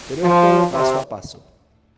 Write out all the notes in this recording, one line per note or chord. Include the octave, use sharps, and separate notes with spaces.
F3
C3